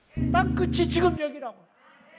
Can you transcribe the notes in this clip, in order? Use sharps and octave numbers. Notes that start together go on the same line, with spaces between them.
D#2 C3